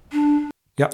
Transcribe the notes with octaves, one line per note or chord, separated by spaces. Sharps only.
D4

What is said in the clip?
Ja.